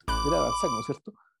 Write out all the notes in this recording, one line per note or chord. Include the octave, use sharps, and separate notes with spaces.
A1 B5 D6 F#6